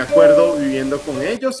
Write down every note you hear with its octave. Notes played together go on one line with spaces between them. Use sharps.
D4
C#4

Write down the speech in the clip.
acuerdo viviendo con ellos